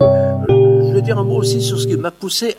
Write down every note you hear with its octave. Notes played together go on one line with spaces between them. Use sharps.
G2 C3 C#5
A#2 C#3 G4